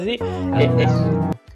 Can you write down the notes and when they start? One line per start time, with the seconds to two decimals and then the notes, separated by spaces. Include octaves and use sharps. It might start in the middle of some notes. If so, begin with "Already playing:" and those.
0.21 F#2
0.52 B2 E3
0.84 D#3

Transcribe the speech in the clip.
sì. E, Adesso no.